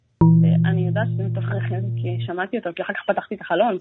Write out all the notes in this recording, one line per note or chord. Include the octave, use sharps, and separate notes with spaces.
A#2 E3